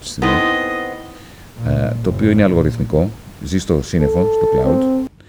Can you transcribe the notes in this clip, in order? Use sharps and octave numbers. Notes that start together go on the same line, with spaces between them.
B3 C4 D#4 E4 A4 D#5
A#2
F#1
A#2
A4
C4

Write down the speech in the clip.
τη στιγμή, ε, το οποίο είναι αλγοριθμικό, ζει στο σύννεφο, στο cloud,